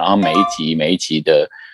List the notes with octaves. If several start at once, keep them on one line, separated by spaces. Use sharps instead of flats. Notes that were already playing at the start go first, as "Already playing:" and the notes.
F4
D6